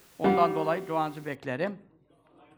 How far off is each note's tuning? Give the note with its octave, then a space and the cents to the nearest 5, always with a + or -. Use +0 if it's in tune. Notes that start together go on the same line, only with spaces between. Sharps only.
G3 -25 F#5 -25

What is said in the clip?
Ondan dolayı duanızı beklerim.